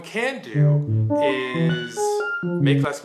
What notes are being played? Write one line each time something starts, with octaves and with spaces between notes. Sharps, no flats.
D3
A2
D4
C6
E3
F#6
G#4
F6
F3
C#3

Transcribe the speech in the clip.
can do is make less